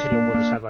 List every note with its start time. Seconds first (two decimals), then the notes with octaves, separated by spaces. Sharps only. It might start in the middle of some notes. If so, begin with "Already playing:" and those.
Already playing: D4
0.12 A#3
0.34 A#3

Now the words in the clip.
sería un bodhisattva